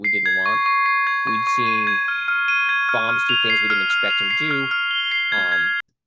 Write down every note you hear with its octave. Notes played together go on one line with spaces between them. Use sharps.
C7
G#6
C#6
C#6
C7
G#6
C#6
C#6
D#7
G#6
F6
F6
D#7
G#6
F6
F6
F7
C7
F6
F6
F7
C7
F6
F6
G7
C7
G#6
G#6